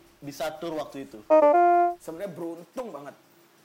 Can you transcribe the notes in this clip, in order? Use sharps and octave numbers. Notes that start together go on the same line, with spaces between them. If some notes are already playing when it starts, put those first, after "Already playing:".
D#4
D4
F4